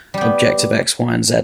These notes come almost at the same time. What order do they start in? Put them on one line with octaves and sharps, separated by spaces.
G3 G4 B3